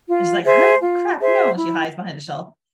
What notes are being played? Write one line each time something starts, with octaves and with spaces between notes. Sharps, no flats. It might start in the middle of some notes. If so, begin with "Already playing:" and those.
F4
G#4 C5 E5
F4
G#4 C5 E5
E4